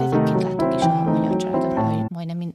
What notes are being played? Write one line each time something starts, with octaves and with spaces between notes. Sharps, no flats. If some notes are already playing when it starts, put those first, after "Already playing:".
Already playing: C3 F#5
D#3 A3 D#4
F#3
C4 E4
E3 G5
A3 C4 D#4
F#3
C4 E4
A2 A5